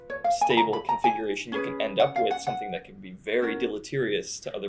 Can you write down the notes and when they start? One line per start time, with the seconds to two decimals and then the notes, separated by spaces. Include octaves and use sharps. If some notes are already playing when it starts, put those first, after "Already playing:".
Already playing: F4 B4
0.10 C#5
0.24 F5
0.41 G#5
0.50 B5
0.57 A#5
0.73 B5
0.89 A#5
1.04 G#5
1.52 C#4 G#4 B4
2.00 F#5
2.16 F5
2.31 F#5
2.47 F#5
3.42 C#4 F#4 A#4